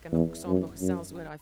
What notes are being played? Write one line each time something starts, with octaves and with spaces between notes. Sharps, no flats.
E2
F#2
F#2